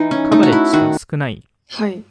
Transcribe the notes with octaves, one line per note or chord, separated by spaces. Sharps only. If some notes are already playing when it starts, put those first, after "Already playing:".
Already playing: E3 D#4
C#4
A3 D#4
F#4
E4
D#3 F#4